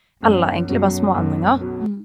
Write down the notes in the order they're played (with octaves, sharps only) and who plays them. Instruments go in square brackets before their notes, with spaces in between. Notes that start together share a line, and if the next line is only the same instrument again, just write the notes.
[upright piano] B1 [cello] F#2
[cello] F#2 [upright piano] B2 F#3
[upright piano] B1 [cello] F#2
[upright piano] B2 F#3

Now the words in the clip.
eller egentlig bare små endringer, Mm.